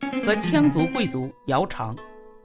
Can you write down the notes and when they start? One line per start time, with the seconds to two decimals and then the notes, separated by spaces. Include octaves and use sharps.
0.03 C#4
0.13 C4
0.23 A#3
0.33 G#3
0.43 F3
0.54 D#3
0.63 C#3
0.79 C4
0.95 C4